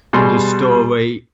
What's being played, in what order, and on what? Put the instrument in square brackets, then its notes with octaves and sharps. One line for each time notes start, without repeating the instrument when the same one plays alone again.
[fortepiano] B2 G3 G#4 C6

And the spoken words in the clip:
the story.